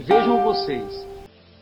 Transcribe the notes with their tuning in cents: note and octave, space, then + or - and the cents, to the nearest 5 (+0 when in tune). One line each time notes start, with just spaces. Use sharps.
G4 +5 F5 +40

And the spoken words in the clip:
vejam vocês,